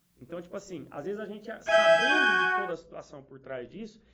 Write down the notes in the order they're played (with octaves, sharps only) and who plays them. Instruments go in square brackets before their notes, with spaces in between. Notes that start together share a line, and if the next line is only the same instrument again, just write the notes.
[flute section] E5 [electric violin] G#5 G6
[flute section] F#4